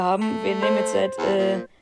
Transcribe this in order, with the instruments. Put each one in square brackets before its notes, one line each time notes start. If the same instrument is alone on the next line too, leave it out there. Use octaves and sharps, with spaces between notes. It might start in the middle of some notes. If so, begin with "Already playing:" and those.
[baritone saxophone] A3
[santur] C5
[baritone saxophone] E2
A#2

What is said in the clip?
haben. Wir nehmen jetzt seit äh,